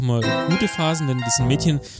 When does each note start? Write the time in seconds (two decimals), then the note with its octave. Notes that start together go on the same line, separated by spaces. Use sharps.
0.22 E3 C4 E4 C5 E6 A#6
0.50 G5 G#5 C6 F6
1.19 F5 A#5
1.40 A1